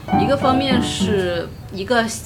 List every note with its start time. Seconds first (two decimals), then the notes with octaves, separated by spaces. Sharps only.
0.08 F#5
0.13 F2 D3 G5
0.42 F#1 F#5
0.71 F2 D3
1.00 F#2